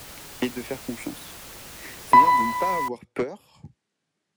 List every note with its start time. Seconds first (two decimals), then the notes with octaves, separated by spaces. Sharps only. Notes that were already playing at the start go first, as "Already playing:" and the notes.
2.13 B5